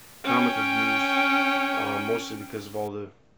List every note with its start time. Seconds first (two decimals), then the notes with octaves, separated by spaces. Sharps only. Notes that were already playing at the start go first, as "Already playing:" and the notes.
0.24 C#4 G5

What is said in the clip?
comic reviews, uh, mostly because of all the